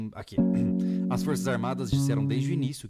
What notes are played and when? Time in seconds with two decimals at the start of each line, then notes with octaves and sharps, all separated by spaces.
0.38 F#3 A#3 C#4
1.92 C#3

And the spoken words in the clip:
aqui. As Forças Armadas disseram desde o início